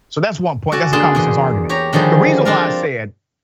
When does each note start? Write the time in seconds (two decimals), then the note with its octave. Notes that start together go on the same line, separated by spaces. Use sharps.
0.72 F#4 A4 D5 G#5
0.93 D3 A#3 D4 G#4 A5 C6
1.15 E2 G#4 C6
1.69 G4 C#5 A#5
1.93 D3 D#3 F3 G3 G#4
2.45 C4 D4 F4 A#4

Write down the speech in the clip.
So that's one point. That's a common sense argument. The reason why I said